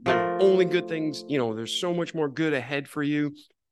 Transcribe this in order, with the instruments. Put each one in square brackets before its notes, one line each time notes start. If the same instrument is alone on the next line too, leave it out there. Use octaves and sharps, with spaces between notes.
[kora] F3 A3 A#4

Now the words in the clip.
There's only good things, you know, there's so much more good ahead for you.